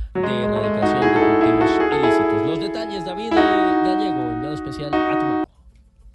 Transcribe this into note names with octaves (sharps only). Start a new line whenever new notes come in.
F#3
G#3
G#3
A3
G#3
D#4 F#4
E4 G#4
A4
E4 G#4
E4 G#4
F#4 A4
G#4
A4
E4 G#4
E4
D#4 F#4
D#4 F#4